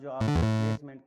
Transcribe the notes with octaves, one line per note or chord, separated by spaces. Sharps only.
A2
D3
E2
A2